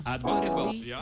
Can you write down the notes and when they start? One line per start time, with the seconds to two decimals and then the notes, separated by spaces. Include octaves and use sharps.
0.24 C#3 E3 G#3 B3
0.52 G3 A#3